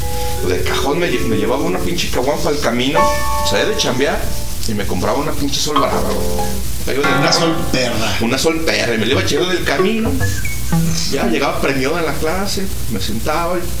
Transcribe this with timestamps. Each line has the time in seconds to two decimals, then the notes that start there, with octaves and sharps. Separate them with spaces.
0.01 B4 G#5
0.37 F#4 G#4
1.13 C#4 E4 A4
2.95 D5 A5 C#6
5.76 F3 F#3 G#3 C6 C#6 D#6
5.92 F2 G3 A4 B4
6.39 G#5
7.03 F#3 C#4 F4 G4 C5
9.13 G2
9.37 F#4
9.79 F#4
10.05 F2
10.21 G2
10.45 C#7
10.72 E3
11.23 A#3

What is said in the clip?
Pues de cajón me, lle- me llevaba una pinche caguampa al camino, salía de chambear y me compraba una pinche sol brava, güey. El Una carro. sol perra. Una sol perra, y me la iba echando del camino. Ya llegaba premiado en la clase, me sentaba,